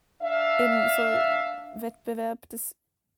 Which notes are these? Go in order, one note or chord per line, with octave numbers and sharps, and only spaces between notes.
D4 E5 F5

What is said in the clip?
eben so Wettbewerb, das